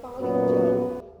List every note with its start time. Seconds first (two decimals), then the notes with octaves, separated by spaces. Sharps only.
0.20 F#2 A#2 F#3 B3